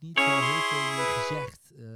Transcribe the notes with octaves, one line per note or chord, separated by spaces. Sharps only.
C#4 E4 G#4 C#5
C6
B4